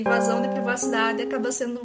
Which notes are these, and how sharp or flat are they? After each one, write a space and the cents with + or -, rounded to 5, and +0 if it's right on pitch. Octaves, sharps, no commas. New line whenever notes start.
G3 +0 C5 +0 G#5 -45
C4 +35 G#4 +0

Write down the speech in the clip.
invasão de privacidade, acaba sendo